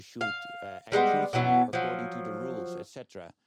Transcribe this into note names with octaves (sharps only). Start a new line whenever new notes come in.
F5
G3 G#3 A#3 B3
B2 E3 F#3 B3
F3 F#3